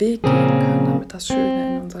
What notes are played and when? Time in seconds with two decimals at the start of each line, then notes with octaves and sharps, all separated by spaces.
0.24 A#2 C#3 A#3 C4 C#4 G#4
1.30 C4